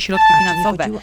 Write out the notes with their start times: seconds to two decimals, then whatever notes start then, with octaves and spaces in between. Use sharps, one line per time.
0.15 A5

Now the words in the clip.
środki A, finansowe